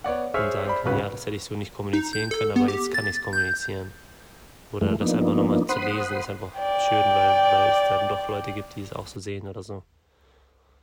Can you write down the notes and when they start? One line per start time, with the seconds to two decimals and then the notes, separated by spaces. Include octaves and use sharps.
0.04 B3 C#5 D5 F#5
0.34 G#4 C5 C#5 E5 E6 F6
0.65 C5 D5 B5
0.85 D1 C#3 F#4 B4
1.93 D#4
2.13 G6
2.31 A4
2.56 B3
2.68 G4
2.94 A6
3.33 G6
4.81 F#2 E3 G#3 A3
5.01 F3 A#3 B3 D4 D#4
5.69 C5 F#5 B5 C6 D#6
6.58 D5 G5